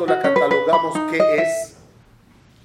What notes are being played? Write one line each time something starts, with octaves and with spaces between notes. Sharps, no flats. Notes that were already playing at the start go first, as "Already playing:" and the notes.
F#4
C#4
B4
B4
B5
D#4
D#5
E5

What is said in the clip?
o la catalogamos qué es,